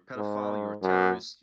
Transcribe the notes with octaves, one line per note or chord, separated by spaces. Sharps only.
G#2
F#2